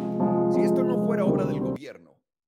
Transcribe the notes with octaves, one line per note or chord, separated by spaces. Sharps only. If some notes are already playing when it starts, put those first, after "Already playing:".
Already playing: C3 F3 G#3
C3 F3 G#3
C3 F3 G#3
C3 F3 G#3
D2 C3 D#3 G3 C4
C4